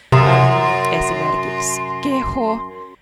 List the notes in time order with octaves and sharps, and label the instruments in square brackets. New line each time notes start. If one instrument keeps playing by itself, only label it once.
[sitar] F#2 [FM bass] C3 [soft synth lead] C6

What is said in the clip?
äm, esimerkiksi keho,